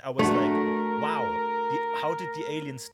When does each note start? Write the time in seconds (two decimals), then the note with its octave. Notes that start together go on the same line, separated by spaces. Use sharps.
0.19 A3 D4 F#4 A#4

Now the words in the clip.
i was like wow the, how did the aliens